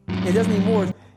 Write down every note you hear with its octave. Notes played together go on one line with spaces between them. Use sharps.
G#2 F#3